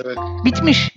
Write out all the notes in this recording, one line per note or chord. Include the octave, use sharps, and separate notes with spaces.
F2 F5 C6 D6
C3 E3 G3 E6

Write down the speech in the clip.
Evet. Bitmiş.